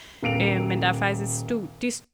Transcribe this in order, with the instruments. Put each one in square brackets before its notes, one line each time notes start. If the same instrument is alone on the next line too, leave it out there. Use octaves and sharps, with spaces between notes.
[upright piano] D#1 A#3 C7 D7 F7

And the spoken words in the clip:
Øh, men der er faktisk stu- de,